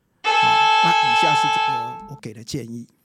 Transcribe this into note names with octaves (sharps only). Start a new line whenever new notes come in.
A4 G#5